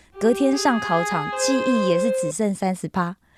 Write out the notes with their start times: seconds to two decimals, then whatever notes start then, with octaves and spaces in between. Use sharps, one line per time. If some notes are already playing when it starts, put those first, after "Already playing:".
0.14 G4
0.53 G#4
1.32 C5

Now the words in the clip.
隔天上考场，记忆也是只剩三十趴，